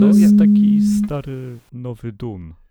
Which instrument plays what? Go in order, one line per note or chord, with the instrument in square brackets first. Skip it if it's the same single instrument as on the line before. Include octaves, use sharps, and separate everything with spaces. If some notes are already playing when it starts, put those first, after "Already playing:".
Already playing: [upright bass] G#3